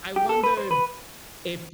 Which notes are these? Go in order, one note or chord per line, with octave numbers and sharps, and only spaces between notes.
G4
A4
B4
C5
B4